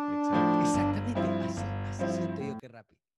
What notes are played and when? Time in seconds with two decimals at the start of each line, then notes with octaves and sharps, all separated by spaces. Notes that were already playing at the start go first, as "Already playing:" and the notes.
Already playing: D4
0.33 A2 F3
0.74 G1
1.15 G2 F3 C4 E4
1.57 G1
1.99 G2 F3 C4 E4
2.40 A2